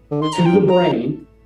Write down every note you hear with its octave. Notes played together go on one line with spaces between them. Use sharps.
D3
D#3 C6
F3 A#5
G5
G2
A#5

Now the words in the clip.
to the brain,